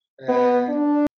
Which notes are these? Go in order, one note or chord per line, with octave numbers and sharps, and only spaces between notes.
B3
D4